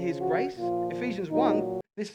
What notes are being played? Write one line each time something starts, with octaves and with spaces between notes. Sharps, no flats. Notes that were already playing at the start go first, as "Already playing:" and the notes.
Already playing: C#3 F3
F#4
A#2 F3 F4
A#2 F#3 D#4